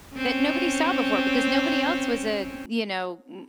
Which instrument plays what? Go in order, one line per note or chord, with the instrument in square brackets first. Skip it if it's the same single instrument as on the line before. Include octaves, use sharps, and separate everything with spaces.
[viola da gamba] C4 C#4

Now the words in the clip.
that nobody saw before because nobody else was a you know